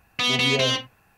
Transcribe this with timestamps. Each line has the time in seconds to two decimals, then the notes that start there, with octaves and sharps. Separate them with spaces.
0.20 B3
0.39 B3
0.59 C4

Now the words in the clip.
wo wir